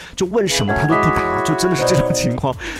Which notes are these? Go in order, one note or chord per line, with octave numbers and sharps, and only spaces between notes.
D2
C#3 E3 F#7
F#2 F#3 A3 C#4 F#5 G#6
E3 G#3 E4 F#4 C#5 D6 D#6 B6
B2 B3 D#4 C5 D5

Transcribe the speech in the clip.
就问什么他都不答，就真的是这种情况。